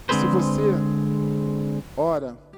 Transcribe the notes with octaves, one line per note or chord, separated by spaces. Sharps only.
D3 G#3 C4 G#4 B4 C5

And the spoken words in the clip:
se você ora